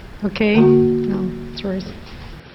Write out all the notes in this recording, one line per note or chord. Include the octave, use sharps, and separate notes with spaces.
D3 A#3 F#4